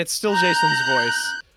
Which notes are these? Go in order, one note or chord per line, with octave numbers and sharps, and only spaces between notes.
A#5 F#6 G6